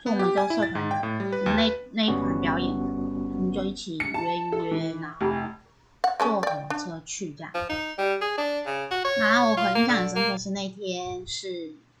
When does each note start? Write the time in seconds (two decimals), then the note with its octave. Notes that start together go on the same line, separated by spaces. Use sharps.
0.06 B3
0.19 G4
0.37 G#5
0.50 E4
0.63 A6
0.75 G#2
0.91 G5
1.03 A2
1.20 G3
1.32 B4
1.46 D#2
1.58 B4
2.08 G1 G3 B3 C#4 F#4
4.00 C#7
4.14 A5
4.52 A4
4.71 E3
5.21 F1
6.04 F#5
6.20 G#3 A3 C#4
6.43 D5 G5
6.70 D4
7.54 F3
7.69 D#4
7.98 G3
8.21 G#4
8.38 D4
8.66 C#3
8.91 F#4
9.05 C#5
9.57 F4
9.75 A#3
9.88 D3
10.15 A#3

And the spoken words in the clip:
所以我们就社团的我们那那一团表演的，我们就一起约一约，然后坐火车去这样。然后我很印象很深刻是那天是。